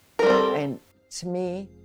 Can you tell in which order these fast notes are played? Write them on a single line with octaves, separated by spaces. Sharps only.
A#4 G3 C4 A4